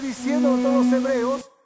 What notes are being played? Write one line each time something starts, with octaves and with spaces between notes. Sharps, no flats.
B3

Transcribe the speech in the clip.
diciendo todos los hebreos